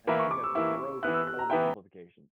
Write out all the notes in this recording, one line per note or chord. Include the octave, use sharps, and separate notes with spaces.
E3 A#3 E4 B5
C#6
D6
E6
E3 A#3 E4 E6
E3 B3 E4 F#6
E6
F#6
A#5
E3 B3 E4 G5